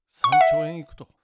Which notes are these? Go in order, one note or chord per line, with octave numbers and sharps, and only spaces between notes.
C#6
F#5
E5